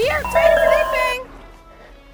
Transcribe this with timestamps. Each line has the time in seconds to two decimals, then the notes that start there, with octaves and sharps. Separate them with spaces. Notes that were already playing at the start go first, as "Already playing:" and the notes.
0.24 B5
0.35 E5
0.46 D#5
0.57 D5
0.67 C6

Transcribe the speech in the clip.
Hier, tweede verdieping!